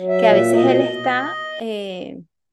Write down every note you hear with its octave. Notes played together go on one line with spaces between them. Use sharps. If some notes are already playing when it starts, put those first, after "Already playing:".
Already playing: F#3
E5
A#2
E5
B2 D#5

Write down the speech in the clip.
que a veces él está eh,